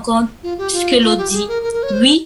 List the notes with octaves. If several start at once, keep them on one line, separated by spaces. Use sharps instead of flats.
F4
G4
F4
F4
G4
G#4
A#4
A#4
A#4
C#5
C5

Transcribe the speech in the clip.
compte ce que l'autre dit. Oui,